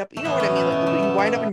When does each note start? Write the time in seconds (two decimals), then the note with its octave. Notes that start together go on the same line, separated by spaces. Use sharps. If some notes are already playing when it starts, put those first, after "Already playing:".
0.17 A3
0.24 A2 E3 B3
0.40 C#4
0.56 A3
0.71 B2 B3
0.86 A3
1.03 A3
1.18 B2 A3
1.33 B3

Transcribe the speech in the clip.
up you know what i mean like the you wind up in